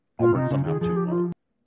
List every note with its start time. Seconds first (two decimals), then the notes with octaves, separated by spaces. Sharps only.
0.20 A#2 F4
0.35 C3 D#4
0.51 C#3
0.66 D#3 G#4
0.81 F3 G#4
0.96 G4
1.06 D#4
1.11 F4